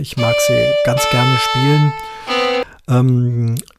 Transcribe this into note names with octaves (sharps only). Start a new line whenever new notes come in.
D5
A4
B3 C4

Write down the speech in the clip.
Ich mag sie ganz gerne spielen. Ähm,